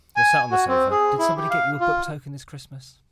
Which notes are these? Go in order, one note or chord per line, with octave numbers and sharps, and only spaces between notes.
G#5
F#4
C4
G#4
E4
G4
F5
F4